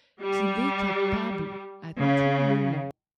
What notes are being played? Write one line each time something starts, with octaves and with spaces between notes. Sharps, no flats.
G3
C#3